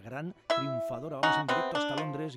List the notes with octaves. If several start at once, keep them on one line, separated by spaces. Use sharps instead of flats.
E4 E5
C#4 D#4 F#4
C3 B3 C4
D4
F3